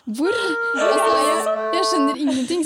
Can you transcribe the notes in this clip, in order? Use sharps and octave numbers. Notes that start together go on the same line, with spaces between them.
A#4
A3 D5 E6
A3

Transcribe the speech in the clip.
Hvor? Altså, jeg, jeg skjønner ingenting.